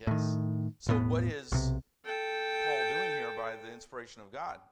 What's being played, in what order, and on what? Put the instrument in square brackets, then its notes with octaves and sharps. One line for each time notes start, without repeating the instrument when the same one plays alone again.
[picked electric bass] A2 D#3
E1 A2 B3
B1 C3
[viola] A4 G5